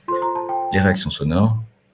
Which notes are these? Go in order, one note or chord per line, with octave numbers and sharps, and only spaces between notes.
F4 A4 C5 C6
A#5
A5
G5